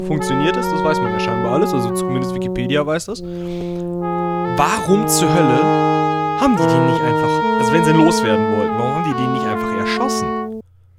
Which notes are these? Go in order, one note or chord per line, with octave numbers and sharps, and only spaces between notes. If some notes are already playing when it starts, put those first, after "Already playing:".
Already playing: F#3
A4
A#4
A4
G#4
F#4
F3
G#4
A4
D#3 G#4
E3 A#4
D#3
A3
A4
G#4
A3 F#4
F4
F#4